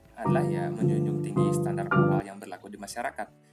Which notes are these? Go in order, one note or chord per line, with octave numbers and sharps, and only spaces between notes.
G2 D3 F3 A#5 D6
G2 D3 F3
G2 D3 F3 C6 D#6
G2 D3 F3 D6 F6